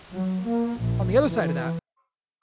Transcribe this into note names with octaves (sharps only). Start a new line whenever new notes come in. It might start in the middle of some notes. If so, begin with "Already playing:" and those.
F#3
A#3
A#1
E3